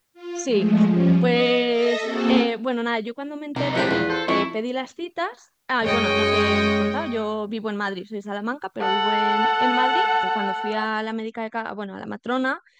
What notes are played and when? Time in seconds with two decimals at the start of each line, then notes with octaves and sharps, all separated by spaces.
0.14 F4
0.47 F3 G#3 A3
0.86 F3 G3 C#4
1.23 D#5
1.67 A4 D#5 E5 A#6
2.00 A#3 C4 F#4 G#4 A4
3.56 C3 D#4 A#4
3.75 C2 F3 F#3 G#3 D4 G4 B4 C5
3.91 E2 F4
4.10 A4 C5
4.28 F2 E3 D4 E4 C#6
5.81 F#2 G#3 C#5 D#5 G5
8.81 A4 F#5